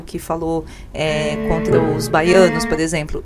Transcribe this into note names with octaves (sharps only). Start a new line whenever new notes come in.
D3 A3
B2 G#4 G6
A3 A#3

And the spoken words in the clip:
que falou é, contra os baianos, por exemplo.